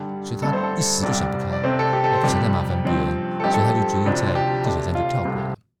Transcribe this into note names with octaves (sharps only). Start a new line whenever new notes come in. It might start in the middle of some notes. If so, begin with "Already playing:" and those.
Already playing: G2 D3 G3
G2 D3 A3 D4 A4
C5
A4
C2 C3 G3 D5
D5
C3 A3 C4 C5
A4
G4
A4
C5
F2 C3 G3 G4
G2 F3 C4
A4
G2 F3 A3 C4 G4
A4
G4
D2 C3 F3 D4
G4
C3 A3 D4
F4
C2 C3 A3